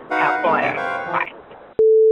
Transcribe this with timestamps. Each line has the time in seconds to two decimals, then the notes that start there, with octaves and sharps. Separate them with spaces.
0.11 D#4 F#4 B4 F5 F#5
0.45 D3 D#3 G#3 A3 B3
0.61 G2 C3 C#5 D6 E6
0.77 B4 C5 F5 G5 C#6
1.06 E3 F3